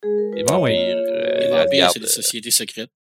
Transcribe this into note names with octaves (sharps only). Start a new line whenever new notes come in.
G#3 G#4
G#3 A#4
F4 B4
G#3 C#5
D#5
A#3 C#5
F4 D#5
C#5
F4
A#3
F#4 C#5
D#5
C#4 C#5
F#3 C#5
F#3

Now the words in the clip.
Les Ah oui. vampires. euh, Les la- vampires, c'est des euh, sociétés secrètes.